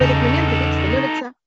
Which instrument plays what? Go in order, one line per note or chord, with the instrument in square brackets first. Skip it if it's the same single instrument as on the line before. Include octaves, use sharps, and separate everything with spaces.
[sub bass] E2 [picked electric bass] C#3 [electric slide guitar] D#4 A4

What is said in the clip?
этот момент Давид становится,